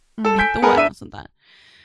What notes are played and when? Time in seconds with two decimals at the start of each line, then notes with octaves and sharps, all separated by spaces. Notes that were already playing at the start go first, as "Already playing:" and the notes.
0.25 A4 E7
0.38 G#5 G6 B6 D7
0.62 B3 G#4 A#4 B4
0.76 D4 E5 D#7